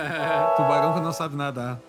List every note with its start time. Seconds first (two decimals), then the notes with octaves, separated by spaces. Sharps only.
0.16 A#4 B4 C#5 E5 G#5 A5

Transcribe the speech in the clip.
Tubarão que não sabe nadar.